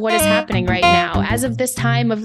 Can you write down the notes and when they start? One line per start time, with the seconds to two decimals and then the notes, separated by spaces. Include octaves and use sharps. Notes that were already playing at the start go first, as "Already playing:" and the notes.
0.10 F4
0.20 G2 D#4
0.52 A#2
0.68 A2
0.82 F2 F4
1.14 G2
1.29 A2
1.46 A#2
1.77 C3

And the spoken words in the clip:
what is happening right now. As of this time of